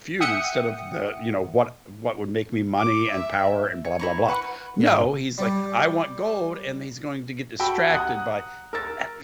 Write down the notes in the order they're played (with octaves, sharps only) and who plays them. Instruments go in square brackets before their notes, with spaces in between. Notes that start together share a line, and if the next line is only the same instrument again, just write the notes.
[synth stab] E5 F#5 G5 D#6 C#7
[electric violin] D6
E5
[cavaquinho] C#5
E4 A#5 C#6
B4 F#5 C#6
[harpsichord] G3
[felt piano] F#4 G5 A5 B5 E6
F#5 A#5 D#6 F#6
A#4 E6 A6